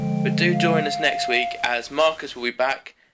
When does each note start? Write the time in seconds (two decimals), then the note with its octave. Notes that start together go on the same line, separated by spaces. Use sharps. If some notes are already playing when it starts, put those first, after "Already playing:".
Already playing: D3 F3 G#3 G5
0.52 F5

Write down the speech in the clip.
but do join us next week as Marcus will be back